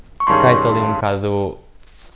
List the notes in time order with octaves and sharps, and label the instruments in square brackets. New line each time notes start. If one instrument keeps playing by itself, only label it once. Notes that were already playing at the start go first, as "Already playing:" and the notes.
[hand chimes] C#6
[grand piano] G2 D#3 G3 C#4 G#4 [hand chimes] C6